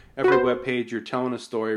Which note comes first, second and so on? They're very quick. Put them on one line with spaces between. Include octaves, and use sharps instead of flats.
F#4 B4 C5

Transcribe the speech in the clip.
every web page, you're telling a story.